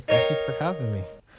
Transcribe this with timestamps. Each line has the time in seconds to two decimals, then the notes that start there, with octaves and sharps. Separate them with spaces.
0.08 D#4 A#4 C#5 F5 G5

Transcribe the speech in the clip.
Thank you for having me.